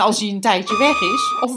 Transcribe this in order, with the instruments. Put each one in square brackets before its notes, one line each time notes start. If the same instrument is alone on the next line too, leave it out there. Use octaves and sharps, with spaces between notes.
[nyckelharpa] D6 D#6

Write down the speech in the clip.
als hij een tijdje weg is, of